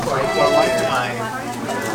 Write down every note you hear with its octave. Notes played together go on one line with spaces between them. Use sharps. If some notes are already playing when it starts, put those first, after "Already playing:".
E5